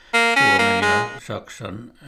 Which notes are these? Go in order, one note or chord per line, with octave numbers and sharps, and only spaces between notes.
A#3
C#4
A#3
G#3